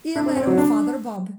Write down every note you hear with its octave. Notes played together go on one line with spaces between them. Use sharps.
D4
C4
C4
F#3
D4